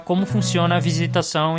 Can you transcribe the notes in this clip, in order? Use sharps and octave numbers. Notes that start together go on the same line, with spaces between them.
B3
B2
F#3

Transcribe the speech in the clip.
como funciona a visitação